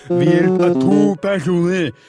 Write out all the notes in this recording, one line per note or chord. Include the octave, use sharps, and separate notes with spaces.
F3
F3
F#3
F3
C3
D3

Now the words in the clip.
ved hjelp av to personer